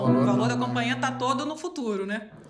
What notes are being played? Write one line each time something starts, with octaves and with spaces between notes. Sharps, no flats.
B2 B3 E4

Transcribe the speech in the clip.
O valor, o valor não, da né? companhia está todo no futuro, né?